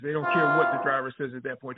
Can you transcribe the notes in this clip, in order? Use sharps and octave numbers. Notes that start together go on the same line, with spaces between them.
D2 C3 E3 A#3 F4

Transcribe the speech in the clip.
They don't care what the driver says at that point.